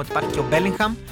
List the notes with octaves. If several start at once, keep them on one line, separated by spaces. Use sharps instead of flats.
G#4
B2 F#3 B3 D#4 A4
A4
A#4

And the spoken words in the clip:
ότι υπάρχει και ο Μπέλιγχαμ,